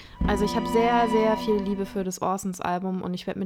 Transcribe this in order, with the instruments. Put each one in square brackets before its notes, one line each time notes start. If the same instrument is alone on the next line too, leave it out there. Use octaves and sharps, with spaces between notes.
[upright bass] F3 F4 [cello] B3 D5 [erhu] B5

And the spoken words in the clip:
Also ich habe sehr, sehr viel Liebe für das Orsons Album und ich werde mir